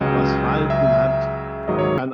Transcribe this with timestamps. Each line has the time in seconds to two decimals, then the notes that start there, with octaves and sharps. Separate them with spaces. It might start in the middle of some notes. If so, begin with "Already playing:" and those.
Already playing: C#2 C#3 F#3 D#5
0.70 E5
1.68 G#2 D#3 F#3 D#5
1.79 C#5